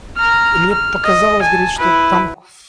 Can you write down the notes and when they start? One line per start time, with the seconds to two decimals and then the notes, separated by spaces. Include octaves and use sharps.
0.17 A#5 F6
0.72 F6
1.05 D#5
1.42 G#5 A5
1.79 E4 B4